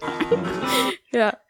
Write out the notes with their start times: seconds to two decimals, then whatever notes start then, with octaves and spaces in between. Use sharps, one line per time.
0.02 F2 D#3 B5
0.31 F#2 E3 F3
0.44 F#1 G2 F#3 G#3 A3
0.63 C4 B4 D5 E6